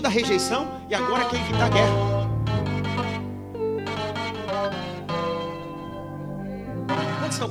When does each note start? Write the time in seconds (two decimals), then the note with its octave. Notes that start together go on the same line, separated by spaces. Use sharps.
0.23 C4
0.98 B3
1.16 A#3
1.34 A3
1.53 G#3
1.72 G3
2.47 G#3
2.66 A3
2.84 A3
2.97 A#3
3.03 A3
3.86 A3
3.96 G#3
4.15 A3
4.34 G#3
4.48 F#3
4.53 G3
4.72 F3
5.09 E3
6.89 C3
6.96 C#3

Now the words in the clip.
da rejeição e agora quer evitar guerra. Quantos estão